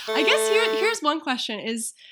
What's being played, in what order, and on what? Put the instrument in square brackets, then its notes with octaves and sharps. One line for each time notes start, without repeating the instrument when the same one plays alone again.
[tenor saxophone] A3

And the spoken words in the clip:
I guess here here's one question is